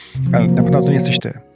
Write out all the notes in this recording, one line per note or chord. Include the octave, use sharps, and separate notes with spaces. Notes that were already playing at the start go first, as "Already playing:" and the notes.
C3
F3
A#3
F#3
F#3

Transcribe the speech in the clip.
ale na pewno to nie jesteś ty.